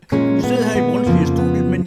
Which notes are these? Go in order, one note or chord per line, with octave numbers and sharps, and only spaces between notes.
A#2 G#3 C#4
B3
B3
F2 C#3 F3 A#3
B3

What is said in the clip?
vi sidder her i Brunsviger studiet, men